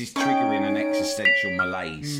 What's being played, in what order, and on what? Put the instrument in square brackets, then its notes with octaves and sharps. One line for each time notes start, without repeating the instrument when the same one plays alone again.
[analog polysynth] C#4 D#4 D7 [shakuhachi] C#5 [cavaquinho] G5 C#6
[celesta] B6 F7 [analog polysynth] D7
[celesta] F6